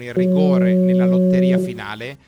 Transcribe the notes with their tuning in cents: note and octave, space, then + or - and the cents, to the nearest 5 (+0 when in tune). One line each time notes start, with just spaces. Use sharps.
F#3 -10